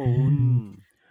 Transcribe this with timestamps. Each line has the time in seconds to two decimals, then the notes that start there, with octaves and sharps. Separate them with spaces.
0.05 B2
0.17 C#3
0.28 D3
0.39 B2